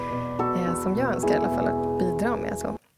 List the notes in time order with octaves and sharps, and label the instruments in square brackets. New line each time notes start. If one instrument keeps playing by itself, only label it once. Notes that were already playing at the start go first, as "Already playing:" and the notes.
Already playing: [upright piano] E2 B2 [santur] B4 D5
[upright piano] B2
[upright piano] B2 [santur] F#4 A4
[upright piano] E2
B2
[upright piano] E1 [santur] E4 G#4
[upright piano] E1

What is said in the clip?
eh, som jag önskar i alla fall att bidra med. Så.